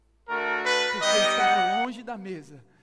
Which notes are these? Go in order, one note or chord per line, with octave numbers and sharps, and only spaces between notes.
A3 D4 F#4 A#4
B4
G3 B3 D#4 G4 D#5
F#5